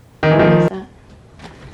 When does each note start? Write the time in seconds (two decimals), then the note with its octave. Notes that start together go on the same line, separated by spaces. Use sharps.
0.23 D#3
0.31 E3
0.39 D#3 F3